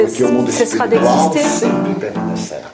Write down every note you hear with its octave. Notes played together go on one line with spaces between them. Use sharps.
D4
F#3 A3 D4 F4 C#5
F2 A3 D4 F4 D5 A5
E3 F#3 G3 D4 F4
F2 A2